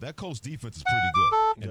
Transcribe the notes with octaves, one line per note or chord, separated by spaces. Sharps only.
F#5
D6
A4